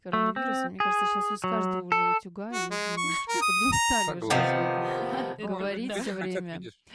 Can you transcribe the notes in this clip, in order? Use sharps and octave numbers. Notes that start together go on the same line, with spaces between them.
A3
C4
G#4
F#3
A4
F#4
G#3
C#6
A#4
D#6
A#5
C3 D#3 F3 B3